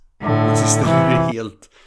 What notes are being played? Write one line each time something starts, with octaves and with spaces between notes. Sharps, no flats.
A2 D3
C3 E3